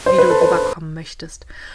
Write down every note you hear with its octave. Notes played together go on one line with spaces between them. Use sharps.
C5
B4
A4
B4